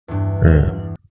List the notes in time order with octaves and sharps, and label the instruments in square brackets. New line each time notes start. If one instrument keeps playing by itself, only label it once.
[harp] E2 G2